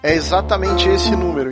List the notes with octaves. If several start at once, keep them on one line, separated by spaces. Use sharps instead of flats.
D2
F3 C#4 A4
A3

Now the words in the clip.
É exatamente esse número.